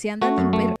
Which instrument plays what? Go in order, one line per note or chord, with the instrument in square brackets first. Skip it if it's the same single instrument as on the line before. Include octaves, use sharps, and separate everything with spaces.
[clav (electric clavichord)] A3 F#4
F#2
A3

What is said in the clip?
andan hiper,